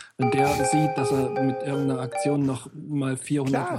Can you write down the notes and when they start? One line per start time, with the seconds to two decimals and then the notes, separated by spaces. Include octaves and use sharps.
0.22 G#4 G5
0.38 G5
0.47 G#5
0.60 C5 G5
0.72 G5
0.98 G#4 G#5
1.36 C5 G5
1.74 A#4
2.12 D5 G5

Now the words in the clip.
wenn der sieht, dass er mit irgendeiner Aktion noch mal 400 Klar.